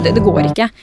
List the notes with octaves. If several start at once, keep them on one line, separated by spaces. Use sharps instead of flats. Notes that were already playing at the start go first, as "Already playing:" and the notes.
Already playing: G1 G2 E3 B5
D3